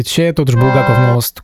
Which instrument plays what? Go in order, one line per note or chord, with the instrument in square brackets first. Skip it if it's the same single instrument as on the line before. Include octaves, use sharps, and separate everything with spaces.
[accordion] G3 [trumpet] C5